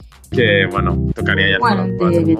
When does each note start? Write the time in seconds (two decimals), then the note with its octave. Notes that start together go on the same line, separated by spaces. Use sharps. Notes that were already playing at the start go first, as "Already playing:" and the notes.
0.32 G#2 D#3 G3 F4
0.77 D2 C3 E3 G3
1.20 F#2 D#3 G3 F4
1.35 A#4
1.48 A#4
1.63 A#2 F#3
2.07 G2 D3 F3 G#3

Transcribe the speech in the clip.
que bueno, tocaría ya el Bueno, Fallout 4, de ¿no?